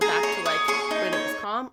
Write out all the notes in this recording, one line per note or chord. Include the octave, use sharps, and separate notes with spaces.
G#4 A#5
C#5 C#6
C#5 D#6
G#4 C#6
D#4
C#5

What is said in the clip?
back to like when it was calm.